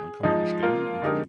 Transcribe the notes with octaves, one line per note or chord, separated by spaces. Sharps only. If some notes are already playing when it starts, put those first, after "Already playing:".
Already playing: G#4
F3 G#3 D#4
A#3 F4 A#4
D3 G#3 D#4 G4 A#4